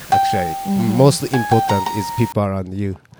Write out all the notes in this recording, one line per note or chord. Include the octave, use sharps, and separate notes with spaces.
G5
G#5
G5
A#5
A#5